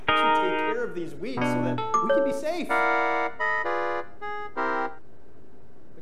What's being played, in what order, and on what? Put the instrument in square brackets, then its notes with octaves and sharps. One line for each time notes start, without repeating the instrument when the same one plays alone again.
[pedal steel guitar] D#4 G#4 A#4
[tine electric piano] B2 D4
A4
[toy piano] D6
C#5
[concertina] E4 A#4 D5 F5 F#5
A4 D#5 B5
F4 G#4 B4 D5
G#4
C4 E4 G4 A#4 C5